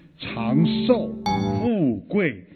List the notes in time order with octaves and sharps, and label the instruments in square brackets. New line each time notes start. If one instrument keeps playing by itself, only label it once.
[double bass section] C#2 G3 A3
[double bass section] A1 [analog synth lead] G2 [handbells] G#5